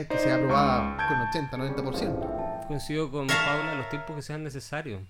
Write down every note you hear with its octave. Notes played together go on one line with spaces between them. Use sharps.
D#4 C5 D5
C#2 C#6
A5 G6 G#6 D7
C4 G#4 C#7
G3 C#4
A1 G2 F3
E5 G5
A5
A#4 C#5 E5 F5 A5 A#5